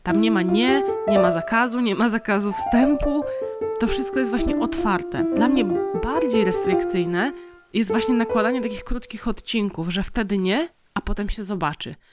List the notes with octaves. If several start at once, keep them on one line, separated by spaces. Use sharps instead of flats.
E4
F4
G4
A4
E5
D5
E5
A5
G5
F5
E5
D5
D5
C5
A4
A4
G4
G4
E4
D4
E4
F4
E4
C4
D4
F4
F4
G4
A4
B4
A4
G4
G4
F4
A4
B4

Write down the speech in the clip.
Tam nie ma nie, nie ma zakazu, nie ma zakazu wstępu. To wszystko jest właśnie otwarte. Dla mnie bardziej restrykcyjne jest właśnie nakładanie takich krótkich odcinków, że wtedy nie, a potem się zobaczy.